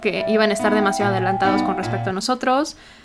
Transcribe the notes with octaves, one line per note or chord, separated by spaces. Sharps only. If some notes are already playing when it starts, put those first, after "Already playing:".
Already playing: E5 F5
G3 E5
F5
B3 D#4 F#5
G5
A#2 G#5
G5
G3 B3 D#4 G4 F#5
F5
A#2 F5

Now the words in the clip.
Que iban a estar demasiado adelantados con respecto a nosotros,